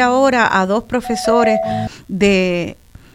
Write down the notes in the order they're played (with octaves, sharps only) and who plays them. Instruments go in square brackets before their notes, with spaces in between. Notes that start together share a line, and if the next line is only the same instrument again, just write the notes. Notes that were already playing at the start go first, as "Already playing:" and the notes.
Already playing: [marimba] G2 F#3 A3
F#5
E5
F#5
E5
A2 E3 A3 F#5